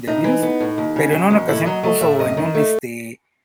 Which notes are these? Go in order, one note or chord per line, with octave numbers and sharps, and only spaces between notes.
A2 D#4
E3
B3
A2
D#2
C#3
F#3
D#2
A2 E4
F#3 D#5
A3 D#5
A2 E5
F#2 D#5
D#3
A3